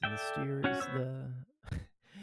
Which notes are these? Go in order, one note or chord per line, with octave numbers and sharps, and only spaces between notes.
A4 D5 E5 G5
C#4 F#4 C#5 F#5
B3 C5 C#5 E6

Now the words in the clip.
in the steer is the